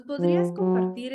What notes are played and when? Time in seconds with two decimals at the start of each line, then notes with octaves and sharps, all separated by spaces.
0.19 F3
0.59 F#3